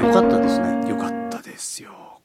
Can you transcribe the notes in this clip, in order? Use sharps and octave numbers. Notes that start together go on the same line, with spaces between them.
A#3
C#4
C#4